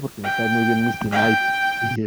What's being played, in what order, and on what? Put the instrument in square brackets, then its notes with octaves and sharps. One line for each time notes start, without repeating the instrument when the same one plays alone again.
[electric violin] G5
G5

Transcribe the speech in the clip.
porque me cae muy bien Misty Knight y